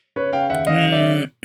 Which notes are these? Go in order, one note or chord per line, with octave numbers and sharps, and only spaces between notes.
C#3 B4 C#5
C#3 F5 G5
D#2 E5 F#5
C#3 D#5 F5
F#3
D5 E5
C#3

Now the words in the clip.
Mm,